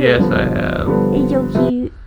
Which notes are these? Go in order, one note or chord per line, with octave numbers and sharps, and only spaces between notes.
G2 D3 F3 B3
G2 D3 F3 B3
C3 F3 B3 B4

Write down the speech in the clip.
Yes, I have. It's so cute.